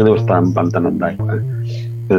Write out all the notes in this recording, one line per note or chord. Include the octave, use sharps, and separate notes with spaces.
A#2
A2
G2
A2
C3
A#2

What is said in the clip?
que deu estar empantanat d'aigua, eh? però